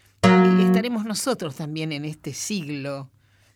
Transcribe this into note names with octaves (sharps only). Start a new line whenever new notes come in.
F#3 A#3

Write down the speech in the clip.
Y estaremos nosotros también en este siglo